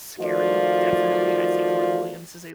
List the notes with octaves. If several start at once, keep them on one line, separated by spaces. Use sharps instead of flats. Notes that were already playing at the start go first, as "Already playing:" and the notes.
D#3 F3 A3 F4 F#4 D5